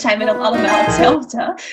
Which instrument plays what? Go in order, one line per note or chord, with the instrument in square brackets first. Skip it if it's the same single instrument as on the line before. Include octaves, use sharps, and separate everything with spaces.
[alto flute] B3
[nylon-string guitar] G3 E4 [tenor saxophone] D#4 [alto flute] F#4
[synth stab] G#5 C6 [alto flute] A5
[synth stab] A#1 [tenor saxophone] D#3 [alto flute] G#4
[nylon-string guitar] B3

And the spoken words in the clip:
Zijn we dan allemaal hetzelfde?